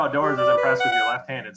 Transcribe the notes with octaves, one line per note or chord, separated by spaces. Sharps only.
G4
D5
B4
F#5
F#5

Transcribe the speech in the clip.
Outdoors is impressed with your left-handed